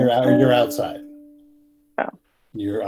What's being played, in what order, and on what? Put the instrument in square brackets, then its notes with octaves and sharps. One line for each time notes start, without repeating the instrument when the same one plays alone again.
[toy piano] D4 D5